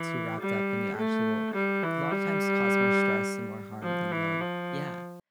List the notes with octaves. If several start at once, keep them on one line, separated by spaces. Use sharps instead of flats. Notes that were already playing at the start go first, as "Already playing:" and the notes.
Already playing: E3
G3
A3
G3
E3
G3
F3
E3
F3